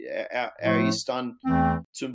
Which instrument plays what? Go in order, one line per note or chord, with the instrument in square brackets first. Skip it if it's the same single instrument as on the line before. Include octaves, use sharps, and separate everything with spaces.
[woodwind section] A2 F3 A3
E2 E3 A3 C4